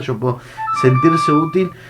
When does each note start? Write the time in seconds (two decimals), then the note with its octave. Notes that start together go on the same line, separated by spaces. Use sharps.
0.58 A5
0.67 E6
0.76 D6
0.85 D5
0.94 D6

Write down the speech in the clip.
yo puedo sentirse útil